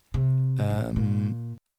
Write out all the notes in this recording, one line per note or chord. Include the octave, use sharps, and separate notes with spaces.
C3
A#1
A#2